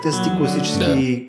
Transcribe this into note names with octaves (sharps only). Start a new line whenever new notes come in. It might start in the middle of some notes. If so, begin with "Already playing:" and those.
Already playing: B5
F#3
D3
A3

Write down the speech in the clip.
Те са ти класически да.